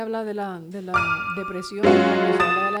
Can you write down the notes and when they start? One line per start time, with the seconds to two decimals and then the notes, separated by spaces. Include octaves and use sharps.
0.94 D6 F6 D#7
1.83 F#3 G#3 C#4 F4 F#4
2.40 D#6 A6 E7